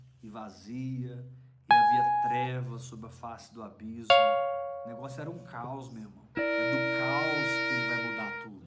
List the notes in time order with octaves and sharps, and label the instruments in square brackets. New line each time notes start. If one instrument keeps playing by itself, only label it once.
[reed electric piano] G#5
[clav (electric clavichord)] C#5 F5
[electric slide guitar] E4 D5 [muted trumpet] A#4